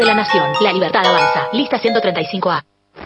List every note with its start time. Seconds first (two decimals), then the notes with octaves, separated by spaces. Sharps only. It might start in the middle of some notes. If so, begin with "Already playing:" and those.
0.02 G#5 E6 F#6
0.28 C5 A5 C#6 A#6
0.54 A#5 D#6 F7
1.04 B4 D#5 F#5 B5 D6
1.18 G#5 A5 F6 F#6 C#7
1.87 C#5 F5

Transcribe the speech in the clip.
de la Nación. La libertad avanza. Lista 135A.